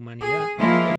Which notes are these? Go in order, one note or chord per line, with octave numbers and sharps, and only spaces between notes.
G#4
F3 G#3 A#3 E4 F4